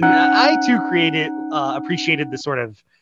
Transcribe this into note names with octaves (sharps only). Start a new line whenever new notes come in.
C#4 D#4 F#5 F#6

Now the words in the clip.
And I too created, uh, appreciated the sort of